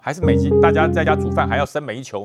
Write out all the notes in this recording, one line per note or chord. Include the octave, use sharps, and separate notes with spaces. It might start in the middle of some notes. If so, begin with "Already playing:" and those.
F2 C3 G3 C#4 A#4
G#4
F4
G4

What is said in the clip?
还是每集大家在家煮饭还要生煤球？